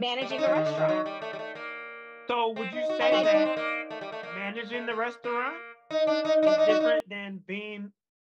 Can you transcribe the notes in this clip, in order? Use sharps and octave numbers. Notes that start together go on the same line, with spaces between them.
G3
A3
D#4
F#3
D#3
D3
D#3
F#3
G3
A3
G3
A3
A#3
C4
D#4
F#4
D#4
F#4
D#4
D4
C4
A#3
A3
G3
A3
A#3
A#3
A3
A#3
A#3
D#4
D4
D#4
D#4
D4
D#4
F#4
D#4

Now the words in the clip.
managing a restaurant. So would you say I, that managing the restaurant is different than being